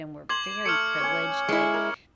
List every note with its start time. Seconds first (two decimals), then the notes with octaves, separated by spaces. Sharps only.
0.29 C6 D6 G#6 F#7
0.66 A3 F6 C#7
1.00 C#4 C#5
1.48 G#3 E4 G#5
1.74 A#4